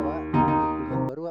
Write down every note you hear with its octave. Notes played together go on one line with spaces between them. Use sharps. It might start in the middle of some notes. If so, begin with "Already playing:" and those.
Already playing: D#2 D#3
D#2 D#3 D#4
D#4
C3 D#3